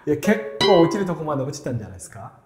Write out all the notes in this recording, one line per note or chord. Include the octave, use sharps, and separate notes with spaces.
C#5
F#4 G4 B5 C6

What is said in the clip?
いや結構落ちるとこまで落ちたんじゃないですか。